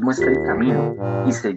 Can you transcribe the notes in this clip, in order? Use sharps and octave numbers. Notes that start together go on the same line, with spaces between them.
D#2 F4 G4 B6
A#2 D3
G2 A#2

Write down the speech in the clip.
muestra el camino y se